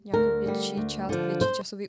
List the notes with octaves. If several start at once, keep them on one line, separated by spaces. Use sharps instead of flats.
D2 A#4
D3 G3
D2
D3 F3
C5